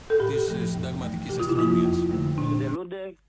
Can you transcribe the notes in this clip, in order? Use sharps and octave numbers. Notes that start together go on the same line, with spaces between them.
A4
A2 G4
F3 A3
F2
E3 A3
C3 G4
F4
E4
F3 A#3 F4
F2
D3 A3
A#2 D4